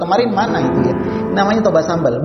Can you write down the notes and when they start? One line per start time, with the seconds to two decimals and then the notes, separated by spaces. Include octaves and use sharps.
0.18 B2
0.33 A2
0.47 E2 E3
0.62 F2 F3
0.77 G2 G3
1.07 A2 A3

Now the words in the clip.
kemarin mana itu ya? Namanya tobat sambal.